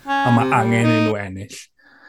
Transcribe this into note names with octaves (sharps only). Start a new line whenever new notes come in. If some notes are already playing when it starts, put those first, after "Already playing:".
C#4
C3
G3
D#4